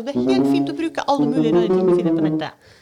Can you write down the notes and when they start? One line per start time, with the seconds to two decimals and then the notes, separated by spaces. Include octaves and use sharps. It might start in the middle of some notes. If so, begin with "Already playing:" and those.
0.15 B2
0.26 C3
0.38 C#3
1.19 D3
1.36 D#3
1.52 F3
1.69 F#3
1.87 F3
2.04 E3
2.21 D#3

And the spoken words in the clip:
og Det er helt fint å bruke alle mulige rare ting du finner på nettet.